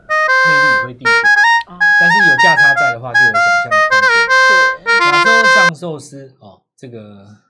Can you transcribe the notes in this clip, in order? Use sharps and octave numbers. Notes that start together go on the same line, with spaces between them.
D#5
C5
A#4
G#5
G#5
A#5
G#5
A#5
G#5
A#5
G#5
F5
G#5
F5
D#5
C5
C5
A#4
C5
A#4
F4
F4
C5
C5